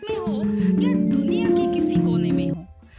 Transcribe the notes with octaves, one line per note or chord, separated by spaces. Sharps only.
A4
G#3
G#3
F#3
D4
A3
C#4
F4
F4
C4
D#4
F3
C#3
C#4